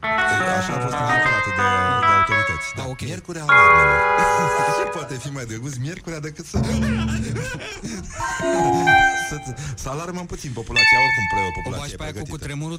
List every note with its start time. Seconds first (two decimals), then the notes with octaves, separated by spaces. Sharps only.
0.04 A3
0.18 F#4
0.40 F#3
0.69 B2
0.93 D3
1.09 D#4
1.26 C5
1.59 B3
2.03 E4
2.32 C#5
3.49 G3 G#4 B4 G#5 C#6 F6 C7
6.55 D2 A#2 C#3 A3
8.20 A#5 C6 G6
8.41 C#4 F4 E5
8.56 F#5 G#5
8.87 G5 C7
10.76 A5 C#7